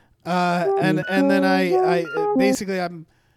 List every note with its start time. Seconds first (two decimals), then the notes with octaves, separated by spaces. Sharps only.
0.64 G4
0.82 D#3
1.03 F#6
1.17 C#4
1.70 F#4
2.05 F6
2.17 G#4
2.36 C4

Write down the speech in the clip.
Uh, and and then I I uh, basically I'm